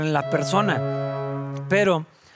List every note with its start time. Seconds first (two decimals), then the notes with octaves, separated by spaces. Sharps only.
0.22 C#3 E5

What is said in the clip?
en la persona. Pero